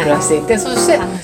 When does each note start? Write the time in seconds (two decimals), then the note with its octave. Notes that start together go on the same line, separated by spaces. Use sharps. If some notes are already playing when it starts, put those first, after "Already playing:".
Already playing: F#4 F#5
0.11 C3 D#3 F#3
0.44 F#4 F#5
0.59 F4 F5
0.76 A#2 G3 C4 D#4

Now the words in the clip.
暮らしていて、そして、